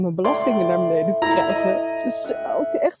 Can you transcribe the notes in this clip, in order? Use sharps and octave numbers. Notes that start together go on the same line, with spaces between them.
A2 D5 C6
E4 A#5
D#5
E5 F#5 G5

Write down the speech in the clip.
mijn belastingen naar beneden te krijgen. Dus ook echt